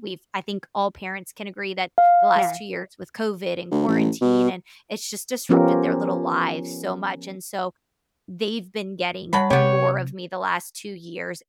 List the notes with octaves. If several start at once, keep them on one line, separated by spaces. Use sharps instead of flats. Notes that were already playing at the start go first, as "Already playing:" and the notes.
F5
D2
A1
B2
F3 B3 C#4 F4 G4 A#4
F#3 G3 A5 B5
C3 B3 G4 C#5